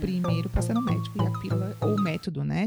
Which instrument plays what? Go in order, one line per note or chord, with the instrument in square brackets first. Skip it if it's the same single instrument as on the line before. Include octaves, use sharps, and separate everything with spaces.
[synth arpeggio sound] A#2 F3 D6
A#2 F3
D6
A2 E3 C#6
A2 E3 B5
D#6
A2 E3 E6
A2 E3 D#6
D#6
E6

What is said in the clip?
Primeiro passa no médico e a pílula ou o Isso. método, né?